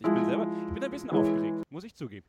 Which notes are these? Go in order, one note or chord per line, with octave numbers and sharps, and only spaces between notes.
F3 G#3 E4
E3 G#3 E4 G#4 C#5